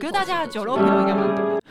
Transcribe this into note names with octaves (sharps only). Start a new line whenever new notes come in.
B4 C#5
G3 A3 C#4 E4
G3 G#4